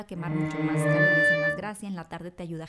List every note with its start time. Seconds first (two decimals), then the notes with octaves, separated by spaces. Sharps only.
0.19 D3 D#3
0.82 D5